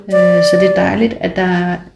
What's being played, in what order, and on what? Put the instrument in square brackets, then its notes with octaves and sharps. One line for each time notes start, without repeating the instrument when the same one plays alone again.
[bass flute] D5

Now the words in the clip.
Øh, så det er dejligt, at der,